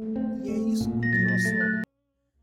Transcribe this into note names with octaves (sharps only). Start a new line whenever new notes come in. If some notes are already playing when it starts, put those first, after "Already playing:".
Already playing: A3
C4
A3
A#2
A#6
F#3 A6
A#6
A3 A6
F#6